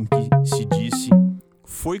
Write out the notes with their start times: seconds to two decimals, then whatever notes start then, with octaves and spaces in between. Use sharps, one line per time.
0.12 C#3
0.32 C#3
0.52 C#3
0.71 E3
0.92 C4
1.11 F#3